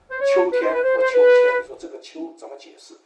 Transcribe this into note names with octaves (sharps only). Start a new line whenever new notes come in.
C5
C#5
B4
C5
B4
C5
C5
B4